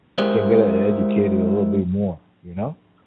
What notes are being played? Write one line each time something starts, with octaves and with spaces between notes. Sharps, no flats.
G#3 E4 G4 G#4 A#4 C5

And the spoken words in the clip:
can get educated a little bit more, you know.